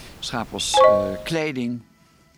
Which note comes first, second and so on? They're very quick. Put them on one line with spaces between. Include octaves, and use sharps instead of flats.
G#5 C5 C#6 D#5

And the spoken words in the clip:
schaap was uh, kleding,